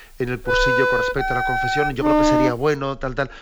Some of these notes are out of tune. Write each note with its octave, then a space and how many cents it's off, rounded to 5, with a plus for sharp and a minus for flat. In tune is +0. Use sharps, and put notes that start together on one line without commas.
B4 +20
G5 -45
D#4 -45